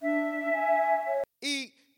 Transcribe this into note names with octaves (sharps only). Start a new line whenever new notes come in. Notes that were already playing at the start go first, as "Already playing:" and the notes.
D4 E5
G#5
C#5